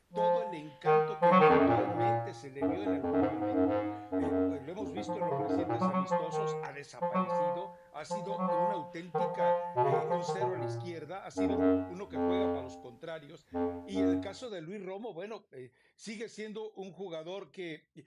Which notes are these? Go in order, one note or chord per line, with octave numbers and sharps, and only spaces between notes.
F3
D#3
F3
F#3
D#3
F2
F#2
A#2
G#2
G#2
A#2
F#2
G#2
F#2
F2
F#2
G#2
G#2
F#2
G#2
F#2
F2
F#2
F#2
F2
G#2
F3
F3
C#3
G#2
F#2
G#2
A#2
F#3
F#3
F3
D#3
F3
F#3
F3
F3
F3
F#3
F3
D#3
F3
F3
B2
C#3
D#3
F3
D#3
B2
A#2
F#2
F2
F#2
F2
F2
F#2